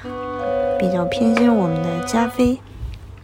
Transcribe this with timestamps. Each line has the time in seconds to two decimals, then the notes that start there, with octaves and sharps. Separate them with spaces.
0.05 B3 D4 C#6
0.39 C5 C#5 F5
1.16 B3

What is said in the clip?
比较偏心我们的加菲。